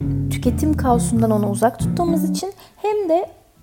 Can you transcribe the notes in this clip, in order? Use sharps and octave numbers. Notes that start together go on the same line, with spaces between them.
G1 C#3
E1 C2 D3 A3
C#2 F3
A#2
C2 A#2 D3 F3
F#3 D4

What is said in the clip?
tüketim kaosundan onu uzak tuttuğumuz için hem de